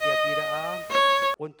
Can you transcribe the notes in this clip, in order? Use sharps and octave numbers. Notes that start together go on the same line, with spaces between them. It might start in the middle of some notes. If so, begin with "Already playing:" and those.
Already playing: D#5
C#5